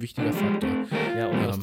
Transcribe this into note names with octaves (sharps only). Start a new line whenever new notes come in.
B2 D3 D4
F3 G3 G#3
A3 C4
D#3 G3 A3 A#3 A4 A#4
F4
E3 F3 G3 A#3 C4